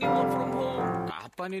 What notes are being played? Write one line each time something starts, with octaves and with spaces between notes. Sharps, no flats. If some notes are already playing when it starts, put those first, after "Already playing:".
F1 F2 D3 G3 F5
A1 A2 F3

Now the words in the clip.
nih work from home. Kapan